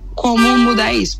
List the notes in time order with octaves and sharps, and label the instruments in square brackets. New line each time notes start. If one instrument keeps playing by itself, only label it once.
[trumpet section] G4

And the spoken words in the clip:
como mudar isso.